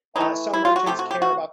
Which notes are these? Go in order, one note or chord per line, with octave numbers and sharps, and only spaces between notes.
E3 A3 D#4
E4
F4
F#4
C3 F3 A3 G4
F#4
G4
F#4